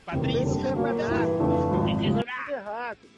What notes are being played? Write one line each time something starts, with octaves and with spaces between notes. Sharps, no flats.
F#1 E2 C3 D#3
F#2 D3 G3
A#2 F#3 A#3 C#4 F#4
A1 G2 E3
F2 C#3 E3 A3 D4
G#1 G#2 F3
C#3 F3 G#3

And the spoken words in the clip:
Padrinho, Isso não serve pra nada. Ensinando tudo errado.